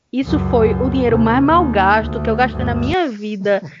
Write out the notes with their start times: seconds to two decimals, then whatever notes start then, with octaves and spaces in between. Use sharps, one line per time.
0.24 C#2 F#2
1.08 D#2 C3
1.48 D#2
2.02 D2 A3
2.52 D2 G2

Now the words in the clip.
isso foi o dinheiro mais mal gasto que eu gastei na minha vida.